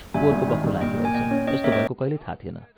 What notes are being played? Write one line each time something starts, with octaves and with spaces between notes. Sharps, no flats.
G2 E5 G#5
G#1
D#3
G2
A#2 D#5 G5
A#3
G#5
A#2 D#5 G5
C#4
C#4 D#5 G5
A#3 C#5 E5
D#5 G5